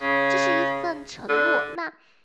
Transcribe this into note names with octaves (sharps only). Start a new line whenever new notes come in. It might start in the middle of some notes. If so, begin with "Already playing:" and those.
Already playing: C#3
D3